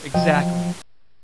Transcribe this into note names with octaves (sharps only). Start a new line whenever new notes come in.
F3 F#3 D#5 G5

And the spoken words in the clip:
Exactly.